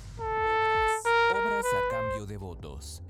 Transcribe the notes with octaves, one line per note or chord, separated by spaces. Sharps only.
A4
A#4
A#4
B4
C5